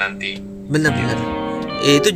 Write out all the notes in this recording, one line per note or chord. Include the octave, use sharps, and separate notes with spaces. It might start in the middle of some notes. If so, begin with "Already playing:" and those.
F#2 D#3 A#3 F5
A#3 C#5
D5
F#4 G#4